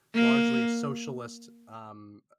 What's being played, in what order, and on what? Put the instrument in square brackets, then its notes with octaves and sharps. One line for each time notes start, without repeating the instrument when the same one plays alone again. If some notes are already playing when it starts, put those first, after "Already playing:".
[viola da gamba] A#3